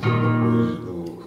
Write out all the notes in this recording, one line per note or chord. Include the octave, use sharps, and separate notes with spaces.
A#2 D#3